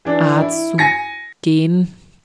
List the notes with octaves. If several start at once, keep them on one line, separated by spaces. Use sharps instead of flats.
E3 D4
E4
G#5 A#6 C#7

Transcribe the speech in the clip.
Art zu gehen,